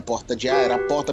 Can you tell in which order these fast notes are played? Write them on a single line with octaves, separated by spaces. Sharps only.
F#4 G4 B4 F#5